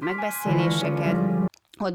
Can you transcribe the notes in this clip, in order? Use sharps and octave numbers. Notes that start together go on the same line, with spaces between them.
C6 D6 F6 B6
G#5 F#6
D3 E3 G#3 F4 B4
C#6 F6 A#6
C#4 D4 F4 G#4 A4 D5
F3 G3